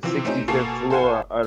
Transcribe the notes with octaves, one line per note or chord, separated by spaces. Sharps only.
C3 E3 F3 C4
A3 C4 C#4 D#4 G4
B2 A#3 G#4 A4 A5 C7
A4 C5 F5 F#5 G#5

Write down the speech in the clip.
65th floor of